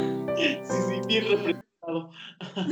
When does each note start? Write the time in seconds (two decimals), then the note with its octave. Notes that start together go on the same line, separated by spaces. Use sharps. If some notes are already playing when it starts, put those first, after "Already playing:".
Already playing: C3 E3 G3 G4
0.28 D5
0.69 B2 G3 C5